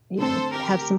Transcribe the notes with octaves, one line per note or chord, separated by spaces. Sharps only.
D3 A3 C4 A4 C5
G4 A#4